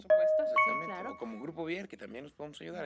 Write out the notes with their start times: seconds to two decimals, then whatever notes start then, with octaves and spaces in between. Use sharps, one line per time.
0.10 D#5
0.56 C#6 C#7